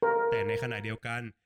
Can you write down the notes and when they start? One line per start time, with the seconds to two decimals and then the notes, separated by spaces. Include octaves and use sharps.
0.02 A#4